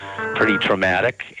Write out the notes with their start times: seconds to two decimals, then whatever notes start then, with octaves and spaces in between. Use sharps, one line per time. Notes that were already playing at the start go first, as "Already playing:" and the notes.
Already playing: G2 D#3 G3
0.18 A3
0.39 A#3